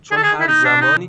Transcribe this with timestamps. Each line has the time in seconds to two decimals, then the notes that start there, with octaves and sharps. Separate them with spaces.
0.11 G#4
0.16 A4
0.23 G#4
0.40 E4
0.47 D#4
0.65 D4
0.81 D#4